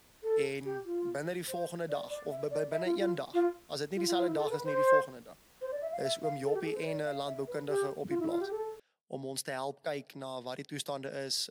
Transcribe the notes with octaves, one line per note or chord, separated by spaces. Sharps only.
A4
G4
F4
C5
D5
D5
E5
D5
E5
F4
F4
F4
F4
F4
F4
E4
A4
B4
C5
C5
D5
E5
F5
E5
F5
A4
G4
A4
C5
D5
F5
E5
B4
G4
F4
E4
F4
G4
A4